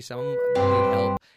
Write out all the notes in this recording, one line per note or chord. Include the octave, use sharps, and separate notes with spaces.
B4
G2 C4 G4